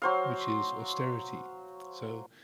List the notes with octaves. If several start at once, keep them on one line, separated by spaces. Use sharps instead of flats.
F#3 C5 F5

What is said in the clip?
which is austerity. So,